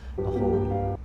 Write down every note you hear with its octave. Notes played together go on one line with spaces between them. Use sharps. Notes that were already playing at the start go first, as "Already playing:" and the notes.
G2 G4
A#3 G4
G2 G5
G3 F5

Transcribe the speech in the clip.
然后